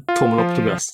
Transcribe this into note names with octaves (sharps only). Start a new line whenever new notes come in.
F4
F3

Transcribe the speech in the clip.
tommel opp, Tobias.